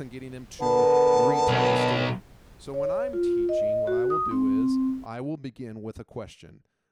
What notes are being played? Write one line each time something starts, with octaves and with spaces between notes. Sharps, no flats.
D3 B3 A#4 B4 A5
B1
C#5
F4
D#5
F#4
D#6
C4